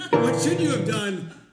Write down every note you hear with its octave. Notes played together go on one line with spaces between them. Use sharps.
A#2 D3 E3 D4 A#4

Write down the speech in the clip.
what should you have done